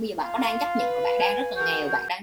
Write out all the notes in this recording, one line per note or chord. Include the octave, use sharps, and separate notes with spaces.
F4
B4 F5
G#5
F#4 G#4 A#4 G6